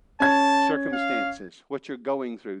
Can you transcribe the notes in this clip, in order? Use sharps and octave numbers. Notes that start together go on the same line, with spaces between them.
C#4 A5 G#6
F5